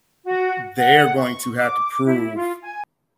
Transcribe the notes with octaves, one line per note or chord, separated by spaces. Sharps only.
F#4
F#5
C#6
D6
E4
F4
G#5